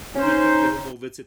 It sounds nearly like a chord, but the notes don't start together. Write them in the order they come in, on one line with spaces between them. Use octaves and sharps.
C#4 C5 D#4